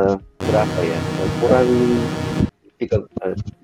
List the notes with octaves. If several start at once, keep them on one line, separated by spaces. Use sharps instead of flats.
F#2 B2 D#3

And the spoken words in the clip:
berapa ya? Uh, kurang tiga uh,